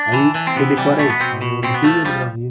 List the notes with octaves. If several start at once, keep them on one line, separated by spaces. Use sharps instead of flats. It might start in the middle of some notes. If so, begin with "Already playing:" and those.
Already playing: D4
E3
E3
C4
C3 B3
E3 G3
B2 A3
B3
B2 C4
B2
B2 C4
B3
F3 A3
F3 G3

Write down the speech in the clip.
aí você decora isso. A geografia do Brasil.